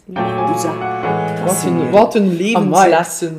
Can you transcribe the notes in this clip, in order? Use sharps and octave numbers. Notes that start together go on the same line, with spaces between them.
A#2 F#3 A3 G5
G5
G#5
F#5
A2 E3 G#3 F#5